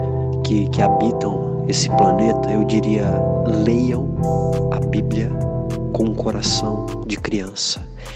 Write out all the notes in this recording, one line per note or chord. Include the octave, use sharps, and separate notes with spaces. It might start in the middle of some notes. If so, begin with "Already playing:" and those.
Already playing: E2 C3 G3
D2 C3 E3 G3 B3
C2 C3 G3 D4 F4
F2 E3 A3
E2 C3 E3
B2 A3 E4
A2 G3 D4 F4